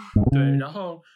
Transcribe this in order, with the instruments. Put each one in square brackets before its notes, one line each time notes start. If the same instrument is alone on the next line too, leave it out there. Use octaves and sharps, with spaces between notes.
[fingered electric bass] G#2
G2
B2
C#3